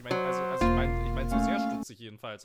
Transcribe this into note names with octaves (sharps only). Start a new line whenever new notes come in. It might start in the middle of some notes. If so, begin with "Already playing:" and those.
F#3 C5
E1 A#3 F4
A3 C#4 F5